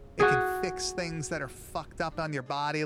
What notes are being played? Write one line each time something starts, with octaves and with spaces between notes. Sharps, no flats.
F#4 G#4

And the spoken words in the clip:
It can fix things that are fucked up on your body.